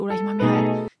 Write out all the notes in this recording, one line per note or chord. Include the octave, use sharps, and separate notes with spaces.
A4
B2 A3 D#4 G#4 B4
A4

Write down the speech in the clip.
Oder ich mache mir halt